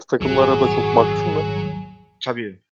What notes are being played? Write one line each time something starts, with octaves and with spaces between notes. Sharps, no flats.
D#1 G#1 C3 F#3 G#4